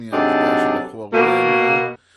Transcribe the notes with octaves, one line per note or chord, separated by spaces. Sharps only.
C3 F#3 D4 D#4 G#4 A4
B2 A#3